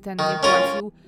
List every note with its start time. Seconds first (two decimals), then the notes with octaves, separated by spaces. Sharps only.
0.19 D#3
0.43 C#4 F4 A#4